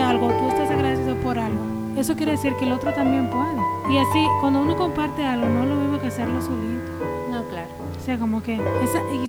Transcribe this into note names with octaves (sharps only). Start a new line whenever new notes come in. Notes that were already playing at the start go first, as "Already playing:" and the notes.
Already playing: G2 E3 A4
G4
A4
G4
F2 C3 E3
A2 E3
G2 D3 A4
B4
C5
E5
E5
G2 E3 F5
B5
B5
G2 D3 C6
B5
A5
B5
E2 D3
G2 D3 C5
F2 E3
E2 D3 B4
F2 D3
G2 E3 B4
C5
B4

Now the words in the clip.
algo, tú estás agradecido por algo, eso quiere decir que el otro también puede. Y así, cuando uno comparte algo, no es lo mismo que hacerlo solito. No, claro. O sea, como que esa y